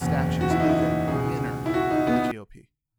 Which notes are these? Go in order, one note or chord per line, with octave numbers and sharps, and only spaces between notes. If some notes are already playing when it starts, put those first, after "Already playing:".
Already playing: F#1 E2 B2
F#4
E4
D#4
E4
C#2 B2 G#4
E4
F#4
D#4
B3